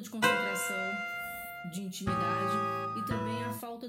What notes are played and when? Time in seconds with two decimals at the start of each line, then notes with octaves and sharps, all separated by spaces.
0.22 B4 C5 F5
2.07 A2 E3 G3 G4 C#5 G#5 D#6
3.10 A2 B4 E5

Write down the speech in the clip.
de concentração, de intimidade e também a falta